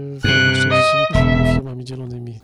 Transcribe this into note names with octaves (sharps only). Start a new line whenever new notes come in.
G2 C3 F#6
D#5
E1 E5